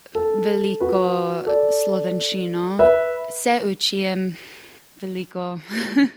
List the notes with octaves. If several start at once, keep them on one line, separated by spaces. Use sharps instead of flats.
A4
F#4 B4
A4 D5
B4 E5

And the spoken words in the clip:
veliko slovenščino, se učim Veliko.